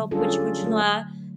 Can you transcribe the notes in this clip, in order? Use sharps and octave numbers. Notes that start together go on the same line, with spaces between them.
G3 C#4 D4 F4 G#4 A4
F#3 A3 F4